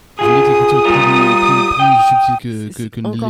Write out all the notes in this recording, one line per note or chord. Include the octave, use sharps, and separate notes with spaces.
F4 G#4 D#6
G3 F4 A#4
G5